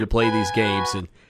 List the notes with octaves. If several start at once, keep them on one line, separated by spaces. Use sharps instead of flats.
B4 G#5
F#4 B4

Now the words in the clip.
to play these games and.